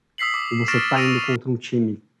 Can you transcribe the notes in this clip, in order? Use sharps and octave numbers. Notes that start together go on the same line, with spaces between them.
D#6 E6 B6 C7 F#7
D6
C#6 F6 A6 A#6 D7 E7
D#6 E6 A#6 D7 D#7 F7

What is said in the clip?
e você está indo contra um time